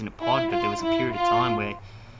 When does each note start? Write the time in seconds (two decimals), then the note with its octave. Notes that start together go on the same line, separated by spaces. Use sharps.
0.21 E4
0.52 F4
0.82 E4
1.13 F4